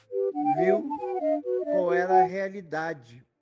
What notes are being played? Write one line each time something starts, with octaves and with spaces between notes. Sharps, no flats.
G4 B4
D4 F#5
G5
F#4 B4 E5 F#5
D4
A5
F#4 B4 G#5
G5
F#5
D4 D#5 F5
F#4 B4
D#5
D4 D5 E5
F#4 B4
F#4 F#5 G#5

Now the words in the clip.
Viu qual era a realidade.